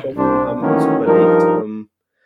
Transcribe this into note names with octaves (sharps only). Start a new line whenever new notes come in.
C2 D4 C5
D#3 E3 F#3 A3 A#3 C#4
G2 F3 D#4 A#4